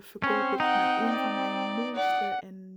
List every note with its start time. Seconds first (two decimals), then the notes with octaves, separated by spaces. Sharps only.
0.24 C4 C#4 C5
0.60 D#4 F#5 G5
1.10 D5
1.96 D5 F#5